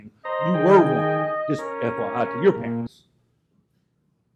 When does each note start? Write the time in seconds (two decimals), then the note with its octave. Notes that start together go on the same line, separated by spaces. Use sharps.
0.25 C5 D#5 A#5
0.54 D#3 G#4 G5
1.59 C#4 A#4
2.56 A#2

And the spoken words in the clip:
And you were one, just FYI to your parents.